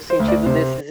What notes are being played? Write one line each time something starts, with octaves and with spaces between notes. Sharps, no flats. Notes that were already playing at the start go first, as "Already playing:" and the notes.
C5
D2
D5
C3 C5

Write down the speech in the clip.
sentido desses